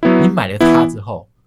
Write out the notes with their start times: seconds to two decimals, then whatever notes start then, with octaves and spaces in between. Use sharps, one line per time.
0.03 F#3 B3 E4
0.61 E3 B3 E4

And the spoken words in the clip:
你买了它之后，